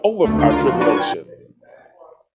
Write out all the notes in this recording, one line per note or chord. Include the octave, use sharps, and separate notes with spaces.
D2 A3
D3 D4 D#4 F5 C6
F4 A#4
F3 F#4
D4 F4 F#4 A#4 B4 C#5
G5 G#6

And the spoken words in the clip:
over our tribulation.